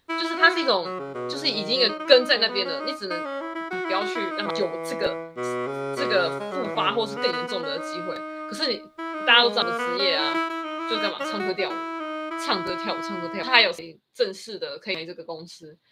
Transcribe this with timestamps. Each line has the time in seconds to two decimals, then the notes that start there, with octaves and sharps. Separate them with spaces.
0.09 E4
0.24 E4
0.38 F#4
0.54 E4
0.85 F#3
0.99 C#3
1.15 B2
1.35 C#3
1.54 D#3
1.75 F#3
1.89 D#4
2.00 D#4
2.05 E4
2.20 D#4
2.35 G#3
2.49 B3
2.65 C#4
2.80 D#4
3.10 D#4
3.25 C#4
3.41 E4
3.55 E4
3.71 F#4
3.85 E4
4.01 F#4
4.15 E4
4.31 D#4
4.46 E3
4.61 E3
5.37 B2
5.67 C#3
5.97 B2
6.17 C#3
6.40 G#3
6.52 F#3
6.63 E3
6.75 D#3
6.87 C#3
7.17 B3
7.33 B3
7.48 B3
7.63 C#4
7.78 D#4
8.98 E4
9.14 D#4
9.29 B3
9.43 G#3
9.59 A#3
9.79 B3
9.99 C#4
10.18 E4
10.34 E4
10.50 E4
10.64 D#4
10.79 E4
10.95 D#4
11.20 C#4
11.25 D#4
11.40 F#4
11.58 F#4
11.70 E4
12.00 D#4
12.31 E4